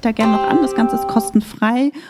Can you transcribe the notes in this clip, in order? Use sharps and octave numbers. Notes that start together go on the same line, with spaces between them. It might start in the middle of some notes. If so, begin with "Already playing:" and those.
C4 G4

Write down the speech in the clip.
da gerne noch an. Das Ganze ist kostenfrei.